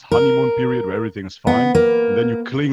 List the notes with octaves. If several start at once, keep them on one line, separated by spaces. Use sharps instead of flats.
A#4
B3
A#3